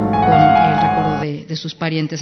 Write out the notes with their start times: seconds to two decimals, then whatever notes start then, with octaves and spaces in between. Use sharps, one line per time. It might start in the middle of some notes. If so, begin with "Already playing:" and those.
Already playing: A1 G#2 F#3 A3 F5
0.13 G#5
0.22 F#5
0.32 F5
0.41 F#5
0.55 G#5
0.78 G#5
0.84 F#5